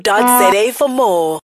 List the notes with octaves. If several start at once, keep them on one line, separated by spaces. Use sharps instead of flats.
B3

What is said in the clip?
for more.